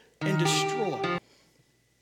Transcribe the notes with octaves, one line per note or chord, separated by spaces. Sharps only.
D#3
G4
F3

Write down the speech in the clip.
and destroy.